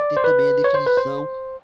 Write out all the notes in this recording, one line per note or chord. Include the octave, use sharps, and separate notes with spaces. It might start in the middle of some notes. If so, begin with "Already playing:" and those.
Already playing: D5
C5
B4
C#5
C5
B4
C5